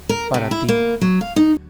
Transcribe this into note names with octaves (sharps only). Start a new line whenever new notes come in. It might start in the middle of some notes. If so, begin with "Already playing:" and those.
A#4
C3
E4
A#3
F#3
F5
D#4